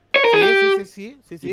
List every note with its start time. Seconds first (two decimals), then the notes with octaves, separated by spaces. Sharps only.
0.16 C#5
0.25 A#4
0.34 G#4
0.42 G4